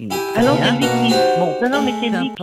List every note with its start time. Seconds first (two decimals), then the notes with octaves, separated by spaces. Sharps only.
0.11 E4 G4 G#5
0.41 D#2 C#3 A4 B4
0.82 B2 A#3 D4 F#4 A#5
1.08 D#4 F#4 G4 C5
1.73 G#3 A3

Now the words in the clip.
Il est très Ah non, bien. c'est lui qui. Bon, Non, non, mais c'est lui qui.